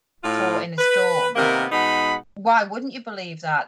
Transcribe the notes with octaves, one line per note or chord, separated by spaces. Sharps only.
A2 F4
B4
C3 D#3 A#3 B3 A#4
B2 G#3 D#4 F#5 B5